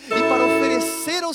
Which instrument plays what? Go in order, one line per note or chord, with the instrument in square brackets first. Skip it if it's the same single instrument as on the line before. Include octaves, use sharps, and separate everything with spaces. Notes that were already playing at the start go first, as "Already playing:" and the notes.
[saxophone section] F#2 A4 E5 [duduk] E4